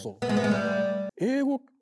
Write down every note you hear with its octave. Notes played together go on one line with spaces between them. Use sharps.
B3
G#3
B3
G#3
G3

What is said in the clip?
そうそう。はい、英語